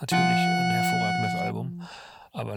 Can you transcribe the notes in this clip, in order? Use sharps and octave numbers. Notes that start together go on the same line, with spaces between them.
F3 F4 F#5